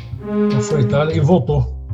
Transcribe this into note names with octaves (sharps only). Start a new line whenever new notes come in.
G#3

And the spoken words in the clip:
Então foi à Itália e voltou.